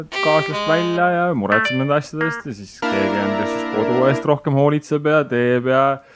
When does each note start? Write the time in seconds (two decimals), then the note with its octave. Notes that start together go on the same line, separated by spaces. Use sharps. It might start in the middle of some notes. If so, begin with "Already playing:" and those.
0.11 G4
0.52 G#3
1.52 A3
1.65 D5
2.21 A#3
2.82 A#3 D4 E4 A#4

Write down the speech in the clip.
kaaslast välja ja muretseb nende asjade eest ja siis keegi on, kes siis kodu eest rohkem hoolitseb ja teeb ja